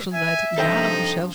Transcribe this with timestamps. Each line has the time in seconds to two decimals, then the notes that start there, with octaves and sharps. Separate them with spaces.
0.14 E5 G#5
0.58 G2 C3 F3 D#4 A4 C5 G5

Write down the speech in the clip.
schon seit Jahren im Shelf